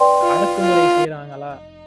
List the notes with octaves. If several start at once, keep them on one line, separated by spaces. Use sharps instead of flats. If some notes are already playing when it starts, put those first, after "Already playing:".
Already playing: B4 D5 G5 C6
F4
F4